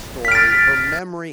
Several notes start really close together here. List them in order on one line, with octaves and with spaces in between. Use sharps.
B6 F6 D7 A6